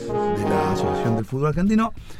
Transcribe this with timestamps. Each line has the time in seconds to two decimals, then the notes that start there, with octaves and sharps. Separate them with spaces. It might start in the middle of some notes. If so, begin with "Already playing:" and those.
Already playing: A#2 A#3 C#4
0.10 G#3
0.43 D#3 F#3 C#4 F#4 A#4
0.76 C#3